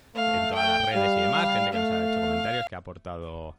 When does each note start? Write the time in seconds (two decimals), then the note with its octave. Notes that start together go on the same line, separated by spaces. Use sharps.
0.15 A3 F5
0.55 G5
0.94 G3 F5
1.34 G3
1.73 A3 F5